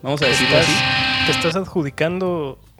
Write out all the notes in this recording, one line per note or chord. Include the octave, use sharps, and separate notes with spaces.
C4 D4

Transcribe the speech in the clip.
vamos a decirlo así. Te estás adjudicando